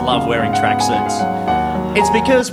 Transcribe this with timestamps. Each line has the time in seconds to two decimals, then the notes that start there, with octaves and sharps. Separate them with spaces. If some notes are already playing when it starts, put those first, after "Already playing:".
Already playing: D#2 F#3 B3 F#5 A#5
0.12 C#3 F5
0.39 G#2 F5
0.53 F#5
0.66 B3 F#5
0.80 G#5
0.93 G#2 F#5
1.06 F5
1.19 F#3 F#5
1.47 D#2 F#5
1.75 F#3
1.98 A#5
2.01 D#2 G#5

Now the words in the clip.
love wearing tracksuits. It's because